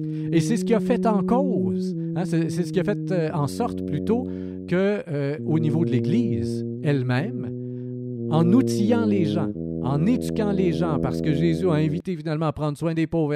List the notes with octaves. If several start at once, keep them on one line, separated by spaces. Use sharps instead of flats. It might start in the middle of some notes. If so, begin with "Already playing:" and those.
Already playing: D#3
F#3
E3
D#3
F#2
A#2
B2
A#2
G#2
E2
F#2